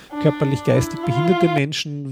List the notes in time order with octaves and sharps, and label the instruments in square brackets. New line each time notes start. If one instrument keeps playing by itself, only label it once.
[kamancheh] D4
E4
F4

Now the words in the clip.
körperlich, geistig behinderte Menschen.